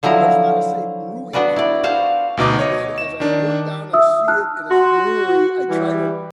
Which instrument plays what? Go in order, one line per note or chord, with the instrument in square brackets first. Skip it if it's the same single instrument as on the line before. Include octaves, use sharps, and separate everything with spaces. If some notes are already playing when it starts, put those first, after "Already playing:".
[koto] D3 F3 F#3 E4 A#5
B3 D4 F#4 B4 D5
E4 D5
F#4 C5 F5 A5
[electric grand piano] D2 B2 D#4 D6
C#5 D#5
E7
D#3 D4
[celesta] E5 D#6 E6
A5 F6 F#6
[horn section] F#4 [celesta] C6
[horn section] E3 G3